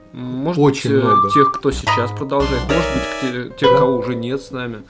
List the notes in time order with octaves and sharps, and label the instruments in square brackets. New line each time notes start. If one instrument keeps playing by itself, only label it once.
[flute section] D6
[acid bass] B1
[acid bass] G#2 [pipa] D#5 A#5 B5
[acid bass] B1 [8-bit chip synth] D4 C6
[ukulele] D#4 A#4 C#5 [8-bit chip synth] D5 E5 G#5
[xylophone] B4 C5 B5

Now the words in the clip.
Может Очень быть, э, много. тех, кто сейчас продолжает, может быть, тех, да? кого уже нет с нами.